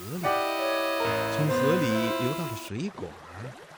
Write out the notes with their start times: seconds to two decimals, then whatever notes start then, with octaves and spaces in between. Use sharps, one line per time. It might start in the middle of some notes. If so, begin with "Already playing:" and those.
0.23 E4 G4 D5 D#5 F#5
0.59 C#5
1.00 A1 A#4
1.47 B3 C5
1.92 E4 F4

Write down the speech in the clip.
里。从河里流到了水管，